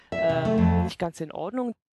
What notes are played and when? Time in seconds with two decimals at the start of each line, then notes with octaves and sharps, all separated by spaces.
0.12 E5
0.29 C3
0.45 A3
0.58 F2